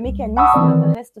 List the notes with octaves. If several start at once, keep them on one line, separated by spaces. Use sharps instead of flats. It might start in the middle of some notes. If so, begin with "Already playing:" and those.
C2
F#5 A5 B5 C#6 D#6 E6
D#3 E3 C4 D5